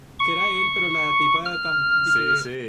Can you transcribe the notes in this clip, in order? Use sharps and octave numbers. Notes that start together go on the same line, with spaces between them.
C#6
F6